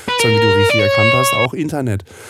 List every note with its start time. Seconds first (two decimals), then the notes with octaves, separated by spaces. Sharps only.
0.08 B4
0.19 A#4
0.69 D5
0.79 C#5